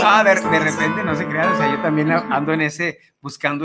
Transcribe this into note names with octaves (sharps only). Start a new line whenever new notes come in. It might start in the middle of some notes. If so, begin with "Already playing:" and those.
Already playing: E3 A3
A3
G#2 A4
A3 B4
D4
A3 C#5
A4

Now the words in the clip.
Ah, de, de repente no se crean, o sea, yo también ando en ese, buscando